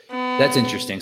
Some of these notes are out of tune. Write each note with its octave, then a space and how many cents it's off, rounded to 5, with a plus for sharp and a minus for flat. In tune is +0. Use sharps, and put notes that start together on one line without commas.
B3 +30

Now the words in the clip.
that's interesting.